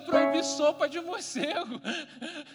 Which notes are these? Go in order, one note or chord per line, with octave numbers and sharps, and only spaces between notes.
C#4 C#5 E5